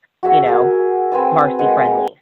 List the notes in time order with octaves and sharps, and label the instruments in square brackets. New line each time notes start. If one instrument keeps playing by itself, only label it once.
[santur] F#4 G#4 E5
G#4 A#4
C4 B4 G#5 E6
G#3 A#3 F#5 G#5
A#5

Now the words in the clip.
you know, Marcy friendly.